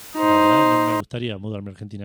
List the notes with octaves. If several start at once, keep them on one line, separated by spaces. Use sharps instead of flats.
D#4 C5